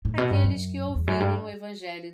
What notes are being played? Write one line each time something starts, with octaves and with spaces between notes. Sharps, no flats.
A2
B2
G2
F#2
E2
F#2
G2